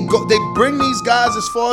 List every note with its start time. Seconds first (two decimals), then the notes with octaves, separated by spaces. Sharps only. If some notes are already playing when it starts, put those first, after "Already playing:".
Already playing: C2 A#2 F3
0.08 C6
0.33 C6
0.56 D#6
0.80 D#6
1.26 D6